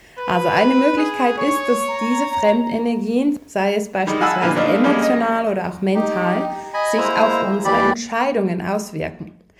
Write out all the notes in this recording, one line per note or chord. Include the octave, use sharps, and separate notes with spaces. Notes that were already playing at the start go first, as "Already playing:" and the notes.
B4
G#4
C#5 C#6
A#5
D#3 G3 G#3
F5 F#5 G#5 A5 B5 E6
A#2 D3 A#3 E4 B4
F3 A3 D4 D#4 F4
F3 G3 G#3 A#3 C#4
D#5
D#4 G4
D#5 G#5 B5
G#3 A#3 E4 C5 A#5
D#2 E3 G3 G4 D5 B5